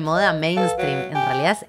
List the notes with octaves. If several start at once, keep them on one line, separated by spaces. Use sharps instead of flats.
D#5
D7
A4 B4 F5
F#3
G4 G#5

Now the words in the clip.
moda mainstream. En realidad es